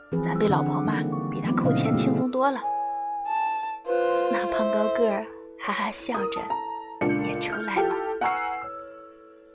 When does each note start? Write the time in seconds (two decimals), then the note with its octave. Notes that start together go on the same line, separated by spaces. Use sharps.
0.12 E3 F3 C4 G#4 B4
0.49 D3 C4 F#5
0.84 D#3 G3 A#3 D#4
1.44 E3 F#3 A3 B3 C4 B4
1.64 A#2 C#3 C4 D#4 D#5 F5
1.94 A3 C#4 E4 F#4 G#4
2.62 G#5
3.27 A5
3.87 F4 B4 C5
4.51 C5 E5
6.14 A#4 D#6
6.50 A#5
7.01 C#2 A#2 D4 C#7
7.53 F6 G6
7.76 F4 G4 A4
8.21 F#5 G#5 A#5 C#6 E6 C7